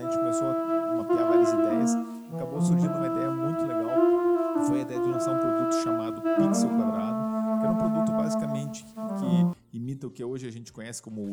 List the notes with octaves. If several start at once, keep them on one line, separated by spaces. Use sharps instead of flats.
E4
F4
E4
F4
E4
E4
A#3
E3
F3
E4
E4
F4
F4
E4
D4
F4
E4
E4
G3
A#3
A#3
A3
A3
G3
F3